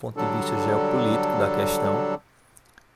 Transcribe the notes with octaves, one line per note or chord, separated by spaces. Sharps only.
D3 F#3 G3 D4 A4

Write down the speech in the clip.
ponto de vista geopolítico da questão,